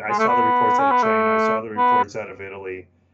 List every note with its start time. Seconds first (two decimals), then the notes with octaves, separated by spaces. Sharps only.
0.09 G#3
0.18 A3
0.28 B3
0.79 C#4
0.90 B3
1.03 A3
1.78 B3